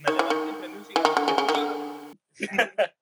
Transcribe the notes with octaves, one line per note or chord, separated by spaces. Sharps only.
D#3
E3
D#3
E3
D#3
D3
C#3
C#3
D#3
D3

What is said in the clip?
me levanté, prendí un cigarro y dije, muchas gracias.